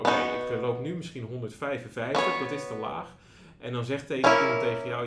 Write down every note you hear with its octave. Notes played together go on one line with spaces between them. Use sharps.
B3 D#4 F#4
B3 F#4 C#5
A#3 C#4 E4 A#4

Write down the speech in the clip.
Oké, ik eh, loop nu misschien 155, dat is te laag. En dan zegt tegen, iemand tegen jou...